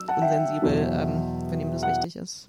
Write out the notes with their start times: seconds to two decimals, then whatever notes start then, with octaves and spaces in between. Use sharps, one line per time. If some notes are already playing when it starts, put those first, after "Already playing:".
Already playing: F#3 E6
0.08 F#5 A5
0.22 E5 G5
0.62 E2 B2 F#3
1.83 F#5